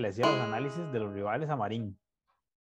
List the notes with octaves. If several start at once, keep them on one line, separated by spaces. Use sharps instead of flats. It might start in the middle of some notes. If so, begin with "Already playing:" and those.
G#3 E4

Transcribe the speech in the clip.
le hacía los análisis de los rivales a Marín,